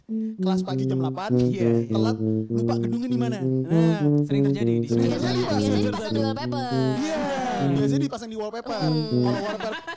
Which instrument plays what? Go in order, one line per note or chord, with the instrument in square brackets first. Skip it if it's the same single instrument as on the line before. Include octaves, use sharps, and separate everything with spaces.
[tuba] A3
F#3
C3
B2
A#2
A2
A2
A#2
B2
C3
E3
D3
C#3
A#2
A#2
B2
G#2
A2
B2
C3
C#3
D#3
B2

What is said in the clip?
Kelas pagi jam 8. Iya, iya. Telat lupa gedungnya di mana. Nah, Sering terjadi di Sering terjadi, Pak. Biasanya dipasang di wallpaper. Iya, biasanya dipasang di wallpaper. Kalau wallpaper